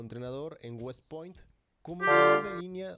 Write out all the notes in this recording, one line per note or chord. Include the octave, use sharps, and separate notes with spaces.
D3 F4 G4